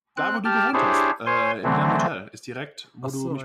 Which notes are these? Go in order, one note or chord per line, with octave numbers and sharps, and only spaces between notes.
C4 F#6
G4 G5 A5 F6
D4 E4 G4 G#4 C5 C#5
C5 C#5 G#5 C6
D3 E3 F#3 A3 C4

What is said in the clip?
Da, wo du gewohnt hast, äh, in dem Hotel, ist direkt, wo so, du mich